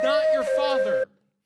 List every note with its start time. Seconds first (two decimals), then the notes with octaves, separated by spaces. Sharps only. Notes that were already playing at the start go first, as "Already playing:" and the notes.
Already playing: D#5
0.40 D#5
0.47 C5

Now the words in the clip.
not your father.